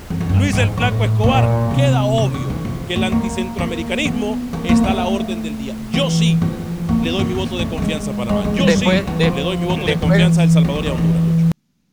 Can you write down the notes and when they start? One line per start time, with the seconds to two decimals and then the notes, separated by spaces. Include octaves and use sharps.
0.10 F2
0.20 F#2
0.29 G2
0.53 G#2
0.78 A2
1.24 A#2
1.71 C3
2.18 C#3
2.34 D3
2.50 E3
2.65 F3
2.96 A3
3.12 A#3
3.58 A#3
4.05 B3
4.53 A#3
4.69 A#3
4.84 A3
5.94 E3
6.42 F3
6.89 A#3
7.03 B3
7.19 A#3
7.35 B3
7.59 A3
7.78 A3
7.82 G#3
8.29 G#3
8.45 G#3
8.60 G3
8.76 F#3
8.92 F3
9.07 E3
9.23 F3
9.70 F3
9.85 E3
10.02 E3
10.65 F3
10.75 E3
10.86 D#3
10.98 E3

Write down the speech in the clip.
Luis el Flaco Escobar, queda obvio que el anticentroamericanismo está a la orden del día. Yo sí le doy mi voto de confianza a Panamá. Yo Después- sí de- le doy mi voto de confianza a El Salvador y a Honduras, Lucho.